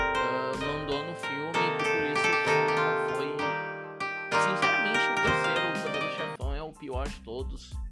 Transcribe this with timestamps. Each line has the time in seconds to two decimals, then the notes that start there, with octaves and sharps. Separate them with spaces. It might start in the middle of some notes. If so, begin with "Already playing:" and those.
Already playing: A2 G3 C4 A#4
0.15 C5
0.60 A2 G3 C4 D#5
0.92 C5
1.23 A#4
1.54 C3 D#3 A#3 D#4 A4
1.79 G4
1.85 A4
2.15 G4
2.24 A4
2.33 G4
2.45 C3 D#3 A#3 D#4 A4
2.68 G4
2.77 F4
3.08 F4
3.39 D#3 G3 A#3 D#4 G4
4.00 G4
4.31 D#3 G3 A#3 D#4 F4
4.62 G4
4.94 A#4
5.17 A#4
5.23 C3 D#3 A#3 D#4 C5
5.44 F5
5.56 D#5
5.86 D5
5.94 D#5
6.01 D5
6.17 C3 D#3 A#3 D#5